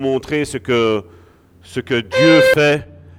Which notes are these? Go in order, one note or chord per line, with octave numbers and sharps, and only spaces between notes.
C5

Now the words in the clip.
montrer ce que, ce que Dieu fait